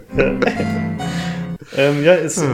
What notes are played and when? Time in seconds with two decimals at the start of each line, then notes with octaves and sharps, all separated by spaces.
0.11 B2 G3 C4
0.55 G2 E3 A3 F5
0.99 E2 C#3 F3 F#5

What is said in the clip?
ja, ähm, ja ist, hm.